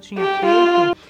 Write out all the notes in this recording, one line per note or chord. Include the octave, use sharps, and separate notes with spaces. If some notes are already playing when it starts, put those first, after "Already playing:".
G4
F4